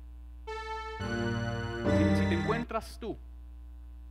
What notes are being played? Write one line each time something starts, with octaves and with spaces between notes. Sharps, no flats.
A4
G2 A#2 F#6
F#2 D#3 G3 D4 A4 A6 B6